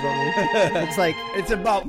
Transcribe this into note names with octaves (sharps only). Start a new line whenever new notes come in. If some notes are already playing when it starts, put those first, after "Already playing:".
Already playing: A#3 G#4 A#5
C6
C4 F4 G#4